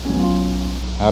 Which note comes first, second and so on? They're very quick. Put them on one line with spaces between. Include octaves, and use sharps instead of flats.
C#4 F#3 B3 F4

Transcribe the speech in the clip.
How